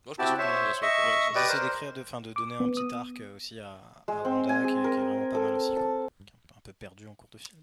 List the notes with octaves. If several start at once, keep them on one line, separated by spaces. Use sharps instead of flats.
C4 E4 F#4 G4 A5
C5 C#5 E5
D#5 E5 C#6
G4 B4 D5 D#5
A#4 C5
D6
B3
D#6
G#3
C4
G#5
G#4
A#4
A4
A5